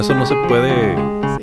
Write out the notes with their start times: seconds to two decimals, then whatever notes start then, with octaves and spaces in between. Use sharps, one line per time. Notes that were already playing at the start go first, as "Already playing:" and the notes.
Already playing: G#3
0.10 G4
0.17 C#3
0.30 G#4
0.43 F3
0.50 G4
0.70 C#2
0.97 G#3
1.23 C#3